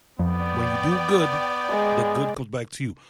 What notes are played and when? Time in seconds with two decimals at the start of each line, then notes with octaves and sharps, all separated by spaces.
0.19 F2 B3 D5 G5
1.70 G#3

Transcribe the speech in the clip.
when you do good, the good comes back to you.